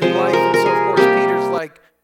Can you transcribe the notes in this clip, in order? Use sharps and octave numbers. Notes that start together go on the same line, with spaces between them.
C3 F3 G#3 C5
A#4
A#4
G#4
C3 G3 A#3 G4